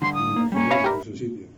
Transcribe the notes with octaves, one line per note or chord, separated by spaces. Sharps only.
G2 D3 C6
D#6
A#3
G3 A#3 C#4
C#5 E5 F5 A#5 B5
G4 A#4